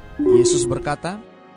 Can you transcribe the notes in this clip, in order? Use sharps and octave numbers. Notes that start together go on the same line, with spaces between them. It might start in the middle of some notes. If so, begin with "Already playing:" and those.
D4
F#4
F4